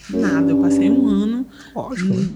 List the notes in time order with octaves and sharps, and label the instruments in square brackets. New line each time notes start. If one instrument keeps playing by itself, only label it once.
[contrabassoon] F#2
[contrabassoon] G2 [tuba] C#4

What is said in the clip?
Nada. Eu passei um ano Ótimo, né?